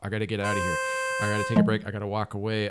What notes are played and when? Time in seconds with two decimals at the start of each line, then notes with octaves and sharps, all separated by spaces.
0.43 C5
1.56 F3 G#3